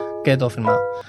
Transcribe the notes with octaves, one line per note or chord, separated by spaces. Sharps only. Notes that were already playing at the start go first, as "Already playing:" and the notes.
Already playing: F4 G#4 D#5 G#5
B4 F5 B5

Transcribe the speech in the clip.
quede todo firmado.